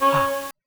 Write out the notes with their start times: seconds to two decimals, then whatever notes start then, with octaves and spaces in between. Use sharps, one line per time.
0.01 C#4